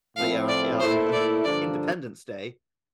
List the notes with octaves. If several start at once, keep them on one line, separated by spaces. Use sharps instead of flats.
A2 F3 C4 E4 F5
D5
A#2 A3 E4 C5
D5
G2 D3 F3 A#3 D4 D5